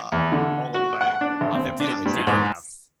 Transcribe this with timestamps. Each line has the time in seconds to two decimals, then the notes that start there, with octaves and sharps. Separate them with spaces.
0.12 E2
0.32 D3
0.74 F#4
1.01 F#5
1.21 D4
1.41 G#1
1.55 C4
1.80 D4
2.05 G2
2.27 G#2